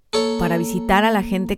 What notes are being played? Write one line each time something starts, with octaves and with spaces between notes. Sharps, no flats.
A#3 A4 C#5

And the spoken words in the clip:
para visitar a la gente